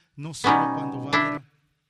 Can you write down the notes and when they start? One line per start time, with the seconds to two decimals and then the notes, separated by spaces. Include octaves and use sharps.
0.44 B2 G3 B3 C#4 D#4
1.13 D4 E4